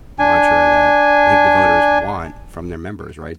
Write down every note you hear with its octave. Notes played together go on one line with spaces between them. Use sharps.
D4 G#5